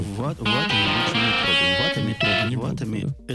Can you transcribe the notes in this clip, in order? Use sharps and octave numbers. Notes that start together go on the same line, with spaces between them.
G#3
G4 B4
D#3 F3
A#3 C4
C#4
F4 E5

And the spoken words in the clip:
в, в атоме лучше не пробуй. В атоме, не пробуй, не в атоме буду, да.